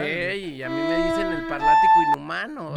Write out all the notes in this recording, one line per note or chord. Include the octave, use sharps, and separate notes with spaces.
E4
A5